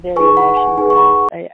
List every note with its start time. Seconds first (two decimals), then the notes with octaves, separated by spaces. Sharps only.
0.16 D#4 G#4 B4 G#5 C#6
0.37 F#5 B5
0.57 G#5
0.77 D#4 G#4 B4 G#5
0.90 C#6
0.97 F#5 B5